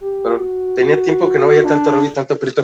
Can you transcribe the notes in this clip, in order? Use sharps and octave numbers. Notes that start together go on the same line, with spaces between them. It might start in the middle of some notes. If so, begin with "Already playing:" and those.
Already playing: G4
F#4
F#4
D4